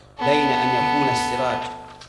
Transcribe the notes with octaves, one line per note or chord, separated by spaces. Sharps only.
B3 A4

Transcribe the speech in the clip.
بين أن يكون السراج